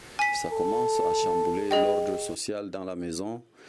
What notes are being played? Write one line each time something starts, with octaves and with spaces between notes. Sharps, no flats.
G#5 B6
A4
G#4 D#5 G5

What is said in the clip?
ça commence à chambouler l'ordre social dans la maison